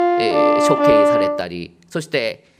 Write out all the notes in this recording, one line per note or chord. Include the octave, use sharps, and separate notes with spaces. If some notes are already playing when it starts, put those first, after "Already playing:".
Already playing: F4
D4
D4